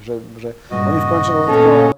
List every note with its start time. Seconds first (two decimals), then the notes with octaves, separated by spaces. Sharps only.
0.71 G2 A#2 C#3 F#4 D#5
1.48 A#2 B3 C#4 A4